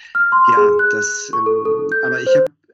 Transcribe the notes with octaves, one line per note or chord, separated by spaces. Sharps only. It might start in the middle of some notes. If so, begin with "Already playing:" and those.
F6
C6
G#4
F#6
C#6
A4
A4
G6
C5